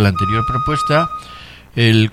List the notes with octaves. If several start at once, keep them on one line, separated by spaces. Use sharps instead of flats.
D#6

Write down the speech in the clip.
la anterior propuesta, el